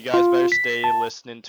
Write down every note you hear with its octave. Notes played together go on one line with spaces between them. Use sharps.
F4
B6
A5